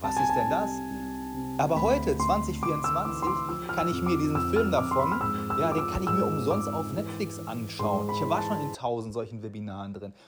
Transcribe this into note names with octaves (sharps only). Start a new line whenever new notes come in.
C2 A5
G#5
A5
C2
C2
C3
D2 B5
D2 C6
D2 D6
E6
E3 D6
C6
D6
F3 E6
F6
E6
F2
D6
F2 E6
F6
F2 D6
C6
B5
F6
G#2 E6
E6
F3
D6
E6
G#2 E6
G#2 D6
E3
E3
G#2 C6
B5
E3
A5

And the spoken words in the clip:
Was ist denn das? Aber heute, 2024, kann ich mir diesen Film davon, ja, den kann ich mir umsonst auf Netflix anschauen. Ich war schon in tausend solchen Webinaren drin.